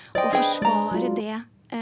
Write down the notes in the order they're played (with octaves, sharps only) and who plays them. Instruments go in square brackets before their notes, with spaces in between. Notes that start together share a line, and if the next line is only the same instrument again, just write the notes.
[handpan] C5 D#5 [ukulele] D5 G5
[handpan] D4 B4 [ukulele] G#4 G5
[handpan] G#3 [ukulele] D5 A#5
[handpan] F#3 F4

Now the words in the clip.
å forsvare det